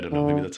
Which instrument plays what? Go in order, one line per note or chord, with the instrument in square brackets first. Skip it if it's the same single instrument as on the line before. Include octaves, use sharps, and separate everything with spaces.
[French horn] D3